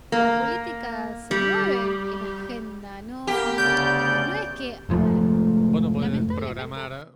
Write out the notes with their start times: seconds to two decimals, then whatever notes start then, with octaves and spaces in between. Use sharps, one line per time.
0.12 A#3
1.31 G3
3.27 A#3 B3 G4
3.58 D2 C#3 D5 G6
4.89 F1 G#2 F3 A3